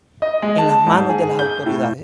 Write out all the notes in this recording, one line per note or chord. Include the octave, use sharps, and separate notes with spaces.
D#5
G#3
A5
G#2
G#4
G6
A2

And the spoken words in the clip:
en las manos de las autoridades.